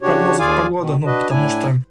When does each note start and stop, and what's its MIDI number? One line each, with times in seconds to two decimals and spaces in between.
0.01 0.36 49
0.01 0.36 62
0.01 0.36 66
0.01 0.36 67
0.01 0.36 73
0.39 0.67 39
0.39 0.67 65
0.39 0.67 68
0.39 0.67 74
0.39 0.67 77
0.39 0.67 80
0.79 0.95 47
0.79 0.95 51
1.06 1.28 62
1.06 1.28 66
1.06 1.28 71
1.06 1.28 75
1.30 1.67 45
1.30 1.67 62
1.30 1.67 64
1.30 1.67 80